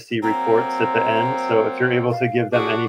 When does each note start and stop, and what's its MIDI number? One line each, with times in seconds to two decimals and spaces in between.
0.23 2.07 54
0.23 2.07 58
0.23 2.07 60
0.23 1.62 82
2.11 2.47 77
2.52 2.84 62
2.52 2.84 66
2.52 2.75 68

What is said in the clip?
see reports at the end. So if you're able to give them any